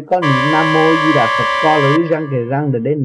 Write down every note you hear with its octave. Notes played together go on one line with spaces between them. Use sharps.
C#5 D5 B5 C6 D6